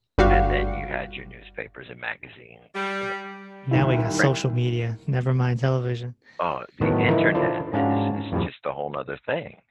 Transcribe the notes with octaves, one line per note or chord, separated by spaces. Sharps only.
G1 G3 F#4 F5
G3
C2 D#3 E4
A2 D#3 F#3 B3
D3 E3 F3 D#4 E4 A#4
D4 E4 F4 A4 C5 D5
G#2 C#4 D4 F#4 F5
F2 A2 G3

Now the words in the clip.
and then you had your newspapers and magazines. You know, Now we got social media. Never mind television. oh, the internet is is just a whole other thing.